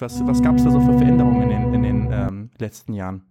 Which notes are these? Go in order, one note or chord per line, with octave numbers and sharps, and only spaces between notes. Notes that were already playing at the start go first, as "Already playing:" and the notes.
C#2 B2 B3